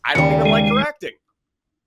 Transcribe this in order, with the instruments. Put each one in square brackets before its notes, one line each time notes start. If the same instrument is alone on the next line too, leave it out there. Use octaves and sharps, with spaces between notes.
[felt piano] D#2 C#7 [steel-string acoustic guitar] C#3 G3
[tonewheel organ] G#3